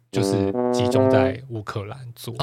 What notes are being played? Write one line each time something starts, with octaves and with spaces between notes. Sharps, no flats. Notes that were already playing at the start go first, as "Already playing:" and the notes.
G2
B2
C3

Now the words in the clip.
就是集中在乌克兰做的。